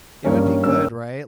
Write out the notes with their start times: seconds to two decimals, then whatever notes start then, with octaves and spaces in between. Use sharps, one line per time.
0.24 G2 G3 A#3 C#4
0.62 G2 G3 A#3 C#4 E6